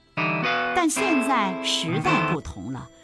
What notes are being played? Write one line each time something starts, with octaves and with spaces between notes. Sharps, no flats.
D3 E3 G3 D#4 E4
B3 F#4 B4 F5
C4 E4 G#4 A4
B2 D#3
E2 D#3 B3 E4 A4 C5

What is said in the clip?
但现在时代不同了，